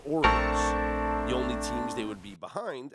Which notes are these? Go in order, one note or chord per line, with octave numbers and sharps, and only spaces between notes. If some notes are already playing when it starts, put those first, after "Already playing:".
A#1 A3 C4 D4 A#4 A5 C#6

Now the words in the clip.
Orioles. The only teams they would be behind,